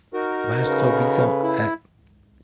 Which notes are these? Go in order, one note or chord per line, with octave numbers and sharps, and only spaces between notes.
D#4 F#4 A#4
C#3 A4 B4
E4